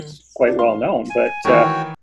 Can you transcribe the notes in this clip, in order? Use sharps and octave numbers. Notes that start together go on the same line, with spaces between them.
D4
F5 C6
G#5
D#3 E3 F#4 C#5 G5